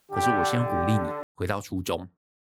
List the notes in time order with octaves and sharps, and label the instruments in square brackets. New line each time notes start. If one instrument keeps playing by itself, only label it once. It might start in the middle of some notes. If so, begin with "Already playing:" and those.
[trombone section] D3 [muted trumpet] G4
[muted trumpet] G4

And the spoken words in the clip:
可是我先鼓励你回到初衷。